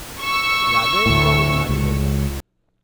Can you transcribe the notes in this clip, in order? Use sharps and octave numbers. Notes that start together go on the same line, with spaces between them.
C#6 E6
D2 A2
C#2